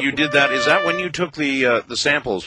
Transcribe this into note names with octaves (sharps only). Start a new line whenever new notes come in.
D5